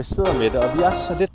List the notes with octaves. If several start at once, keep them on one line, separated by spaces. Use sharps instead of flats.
D3 G3 A#4
D#4
C#4 F5
F4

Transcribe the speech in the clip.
I sidder med det, og vi er så lidt